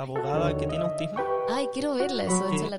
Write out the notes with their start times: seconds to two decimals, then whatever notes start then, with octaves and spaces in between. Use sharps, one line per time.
0.16 F#4 A4
0.34 D#2 D3 D#3 C#5
0.69 D#5 E5
1.16 G4 B4 G5 C#6
2.00 F#4
2.27 F#3 B5 C#6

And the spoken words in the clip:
abogada que tiene autismo. Ay, quiero verla, eso de hecho la